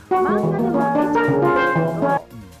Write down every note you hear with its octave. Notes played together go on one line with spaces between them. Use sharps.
F#4
G#3
E3
A#3
C#4
D4
A#4
C#3
F4
C5
E3
C#4